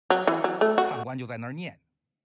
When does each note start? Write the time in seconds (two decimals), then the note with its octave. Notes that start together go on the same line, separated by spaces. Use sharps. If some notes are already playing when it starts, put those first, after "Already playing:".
0.10 F#3
0.27 E3
0.44 F#3
0.61 A3
0.78 F#4